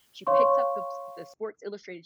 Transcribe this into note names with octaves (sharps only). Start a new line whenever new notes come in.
C#5 F5 C6 C#6